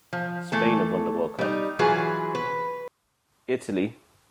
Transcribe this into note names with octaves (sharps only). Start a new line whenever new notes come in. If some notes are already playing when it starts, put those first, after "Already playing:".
F3
E3 A3 A4
G3 D#4
E3 F#3 F4 F#4 G#4 B4
B4